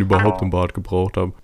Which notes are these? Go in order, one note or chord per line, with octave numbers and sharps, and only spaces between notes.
D#3
A3
F#2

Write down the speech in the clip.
überhaupt, im Bad gebraucht habe.